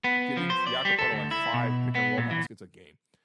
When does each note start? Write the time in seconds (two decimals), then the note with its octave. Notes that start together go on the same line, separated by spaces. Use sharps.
0.04 B3
0.37 F3
0.50 C5
0.67 D5
0.85 G3
0.99 A4
1.12 D2
1.31 E4
1.54 B2
1.95 B3
2.18 A#2
2.31 E3